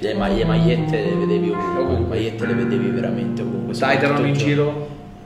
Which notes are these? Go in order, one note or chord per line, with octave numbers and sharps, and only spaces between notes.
G3
E3
D#3
F3
F4
F2
C#2 A#2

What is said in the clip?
Le, ma- le magliette le vedevi ovunque, Ovunque. le magliette le vedevi veramente ovunque. Erano in giro?